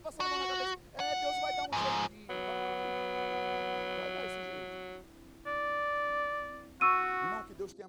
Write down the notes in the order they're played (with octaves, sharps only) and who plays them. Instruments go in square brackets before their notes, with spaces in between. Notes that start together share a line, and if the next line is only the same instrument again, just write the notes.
[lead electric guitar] F#4
F#5
G#2 F3
[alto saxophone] F#3 [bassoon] B3
[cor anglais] D5
[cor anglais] F#4 [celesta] C#6 E6 D#7